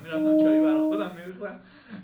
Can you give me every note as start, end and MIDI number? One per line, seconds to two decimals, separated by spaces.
0.14 1.02 63